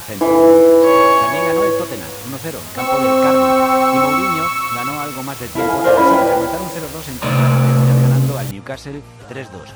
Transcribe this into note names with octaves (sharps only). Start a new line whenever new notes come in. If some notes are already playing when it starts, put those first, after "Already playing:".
E3
C#5
C4 C#6 E6
E4 A4 A#4 F5
G#5
A#4 C5 D5 F5
C#4 E4 A#4 B5
B4 C#5 G5
C3 A3 D5 A#5